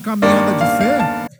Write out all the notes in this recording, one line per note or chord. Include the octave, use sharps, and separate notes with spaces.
G2 D#3 A#3 D5
F5
F5
A5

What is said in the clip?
caminhada de fé